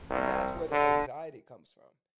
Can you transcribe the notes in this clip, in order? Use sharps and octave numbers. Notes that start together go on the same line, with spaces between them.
C2
D3